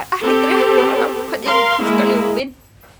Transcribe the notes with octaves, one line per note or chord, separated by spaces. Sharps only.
C4 G4 A4
A#4 F5 C6
G#3 A#3 E4